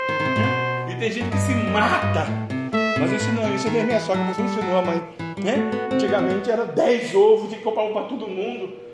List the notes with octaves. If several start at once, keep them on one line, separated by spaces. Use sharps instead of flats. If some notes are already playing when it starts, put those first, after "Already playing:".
Already playing: C5
D#3
D#3
C3
A2
B2
F#2
G2 D#5
F#2
G2
A2
C3
A3 E5
C3
B4
A2
C3 A4
D#3
B4
E3
F#3 A4
G3
F#3
F#3
E3
G3
A3 F#4
B3
C4
B3
C4
B3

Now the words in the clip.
Né? E tem gente que se mata. Nós ensinamos, ensinei minha sogra, pastor ensinou a mãe. Né? Antigamente era 10 ovos, tinha que comprar um para todo mundo.